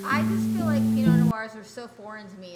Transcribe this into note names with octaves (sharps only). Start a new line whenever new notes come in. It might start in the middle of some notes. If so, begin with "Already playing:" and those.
Already playing: G3
A2
A2
E3